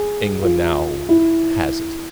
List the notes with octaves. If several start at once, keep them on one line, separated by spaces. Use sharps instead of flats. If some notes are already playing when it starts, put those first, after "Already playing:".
Already playing: G#4
F4
E4